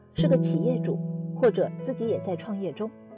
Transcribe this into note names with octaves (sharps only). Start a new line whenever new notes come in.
E3 F#3 B4